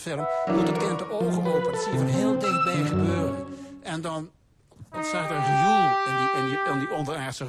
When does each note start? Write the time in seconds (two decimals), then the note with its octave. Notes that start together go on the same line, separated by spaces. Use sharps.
0.18 B4 E5 F#5
0.47 D3 E3 F#3 A#4 D5
0.75 A#4 B4 C#6
1.20 F3
1.45 B4
1.73 A4
1.93 C3
2.14 C4
2.44 E6
2.74 D3
2.93 F#2
3.09 C#4
4.93 D#4
5.26 G4